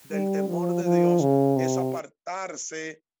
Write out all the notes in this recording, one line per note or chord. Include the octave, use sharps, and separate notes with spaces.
G3
F3
F3
C#3
C3